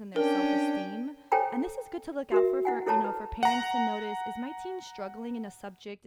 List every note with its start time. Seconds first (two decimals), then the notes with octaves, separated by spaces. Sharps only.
0.16 C#4 D4 A#4 G5
1.32 A4 C5 C#5 G5 G#5 A#5
2.32 F#4 A#4 E5
2.65 E4 F#5 G#5
2.87 E4 A4 C#5 A5 A#5
3.04 B4
3.43 F#5 A#5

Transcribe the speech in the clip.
and their self-esteem. And this is good to look out for for, you know, for parents to notice is my teen struggling in a subject?